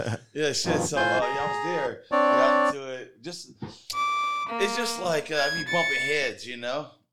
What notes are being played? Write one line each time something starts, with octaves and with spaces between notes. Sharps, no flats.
G2 B2 D#3 F3
A2 F4 C5 G#5 C6 G6
G#4 A#5
C4 D4 C#5 D5
D6
A#3
G#6
A6 C#7